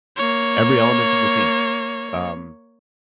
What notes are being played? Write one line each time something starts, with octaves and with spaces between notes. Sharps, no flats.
A#3 C#5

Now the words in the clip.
every element of the team, um,